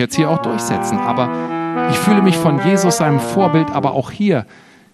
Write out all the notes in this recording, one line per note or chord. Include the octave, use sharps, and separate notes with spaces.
C#4
A#2
G3
B3
E3
E3
B3
E3
E3
G3
A#3
A#2
D4
G2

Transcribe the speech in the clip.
jetzt hier auch durchsetzen, aber ich fühle mich von Jesus, seinem Vorbild, aber auch hier